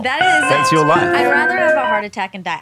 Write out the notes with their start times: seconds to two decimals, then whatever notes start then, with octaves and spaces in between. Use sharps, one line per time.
0.21 F#5
0.43 C5
0.96 F4
1.18 B3
1.32 G6
1.58 D#5
1.84 B5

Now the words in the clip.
That is That's your life. I'd rather have a heart attack and die.